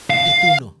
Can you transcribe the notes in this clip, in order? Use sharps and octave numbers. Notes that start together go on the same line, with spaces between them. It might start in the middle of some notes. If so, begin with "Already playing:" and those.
F5